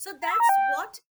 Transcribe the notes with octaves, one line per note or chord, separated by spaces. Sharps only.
A#5
E6
A#5
G5